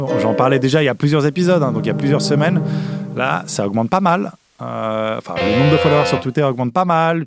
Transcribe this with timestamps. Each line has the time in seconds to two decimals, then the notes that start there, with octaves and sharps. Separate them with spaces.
0.07 C#4 D#4 A4 B4
1.33 C3 D#3 G3 G#3
5.38 C4 F4 B4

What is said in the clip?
j'en parlais déjà il y a plusieurs épisodes, hein, donc il y a plusieurs semaines. Là, ça augmente pas mal. Euh, Enfin, le nombre de followers sur Twitter augmente pas mal.